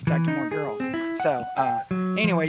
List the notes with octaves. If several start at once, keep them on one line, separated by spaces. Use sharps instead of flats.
E3
D#4
G#4
C4
E4
F#5
G5
F#3
F3